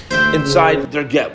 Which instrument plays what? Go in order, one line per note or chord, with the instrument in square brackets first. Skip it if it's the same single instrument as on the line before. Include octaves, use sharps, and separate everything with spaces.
[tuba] D2 [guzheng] C5 E5 G5
[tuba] C#3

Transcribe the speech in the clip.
inside their get.